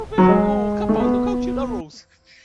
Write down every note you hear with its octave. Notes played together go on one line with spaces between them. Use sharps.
F#3
G#3
A3
B3